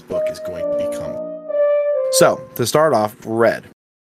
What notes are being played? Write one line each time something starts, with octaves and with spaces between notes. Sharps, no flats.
D#5
F3 A#3 D4 D5
D#5
D5
C5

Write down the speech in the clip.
book is going to become. So to start off, red.